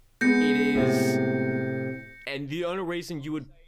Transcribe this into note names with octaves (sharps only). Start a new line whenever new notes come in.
G#3 B3 G6 A#6 C#7
A2 C3